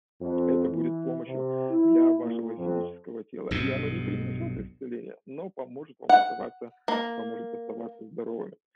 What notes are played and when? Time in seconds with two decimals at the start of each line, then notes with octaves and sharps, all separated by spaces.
0.20 F2
0.70 E3
1.27 C3
1.69 E4
2.22 A#2
2.57 F2
3.51 B1 G2 B2
6.09 F#5
6.88 A#3